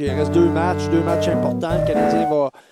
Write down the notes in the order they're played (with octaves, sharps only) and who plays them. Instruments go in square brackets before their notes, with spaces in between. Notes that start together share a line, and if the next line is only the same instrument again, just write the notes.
[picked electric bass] F#2 [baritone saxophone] D3 [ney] D4
[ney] A#4 [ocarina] D#5
[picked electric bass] A2 F#3 B3
[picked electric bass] A1 A#2 D#3 [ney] D5 [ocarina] D#5
[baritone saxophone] E2 [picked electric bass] A3 [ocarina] F#5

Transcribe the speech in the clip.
Il reste deux matchs, deux matchs importants. Le Canadien va,